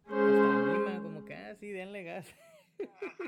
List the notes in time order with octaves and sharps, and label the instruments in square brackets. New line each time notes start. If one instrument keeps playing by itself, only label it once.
[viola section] G#3 C#4 G#4 C5